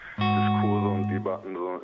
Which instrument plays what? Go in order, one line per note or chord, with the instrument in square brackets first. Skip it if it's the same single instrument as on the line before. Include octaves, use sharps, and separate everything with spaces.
[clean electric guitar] G#2 F#4